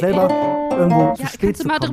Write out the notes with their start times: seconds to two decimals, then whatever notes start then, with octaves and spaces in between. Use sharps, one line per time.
0.13 E2 D4
0.21 C#4
0.29 D4
0.42 C#3 F#3
0.70 E2 C4
0.90 A#3
0.99 F#3